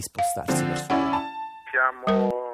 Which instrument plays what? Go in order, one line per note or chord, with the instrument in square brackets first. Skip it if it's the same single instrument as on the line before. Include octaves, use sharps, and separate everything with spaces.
[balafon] F5
[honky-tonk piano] D3 F3 C4
[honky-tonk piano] C#4 E4 D5 [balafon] F#5
[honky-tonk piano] A5
[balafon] G3 A#4